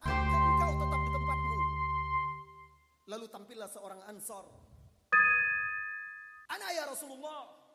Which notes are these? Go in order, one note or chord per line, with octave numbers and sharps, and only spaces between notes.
D2 G4 C5 G5 C6
D#6 G#6 A6 D#7